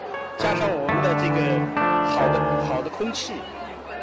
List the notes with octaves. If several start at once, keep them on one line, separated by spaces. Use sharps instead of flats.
C#5
A2 D#3 F3
G2 D3 A3
E3
F3 A3 D4
D2 D#3 G#4